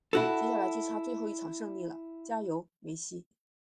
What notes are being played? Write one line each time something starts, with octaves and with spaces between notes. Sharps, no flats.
E4 F#4 A4